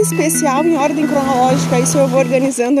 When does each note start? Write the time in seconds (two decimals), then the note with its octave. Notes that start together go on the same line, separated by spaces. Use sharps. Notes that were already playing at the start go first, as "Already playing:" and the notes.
Already playing: E3
0.12 E4
0.34 B3
0.57 E4
0.80 E4
1.03 B3
1.25 B3
1.49 E3
1.72 E3
1.93 E3
2.17 E4